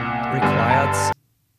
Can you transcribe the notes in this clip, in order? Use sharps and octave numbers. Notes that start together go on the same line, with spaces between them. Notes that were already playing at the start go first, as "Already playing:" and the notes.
Already playing: C2 A#2 F#5
G1 G2 D3 G#5
A5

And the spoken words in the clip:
required